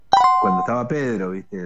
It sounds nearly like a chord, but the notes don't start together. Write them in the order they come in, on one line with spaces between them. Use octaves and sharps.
G5 B5 F#5 C6